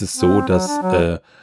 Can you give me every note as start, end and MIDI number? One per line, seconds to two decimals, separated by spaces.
0.17 0.45 60
0.48 0.64 54
0.67 0.79 62
0.82 0.98 54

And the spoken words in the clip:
es so, dass äh,